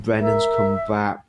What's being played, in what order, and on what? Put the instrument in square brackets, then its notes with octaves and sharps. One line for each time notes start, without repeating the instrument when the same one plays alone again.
[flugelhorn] A#4 [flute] E5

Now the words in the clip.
Brennan's come back,